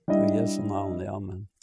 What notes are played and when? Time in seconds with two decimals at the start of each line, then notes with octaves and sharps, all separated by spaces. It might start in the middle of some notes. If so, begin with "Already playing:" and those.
0.08 G3 D4 E4 D#5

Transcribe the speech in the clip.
og Jesu navn, amen.